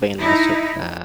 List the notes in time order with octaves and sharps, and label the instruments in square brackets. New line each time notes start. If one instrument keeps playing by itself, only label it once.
[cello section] D#4 E4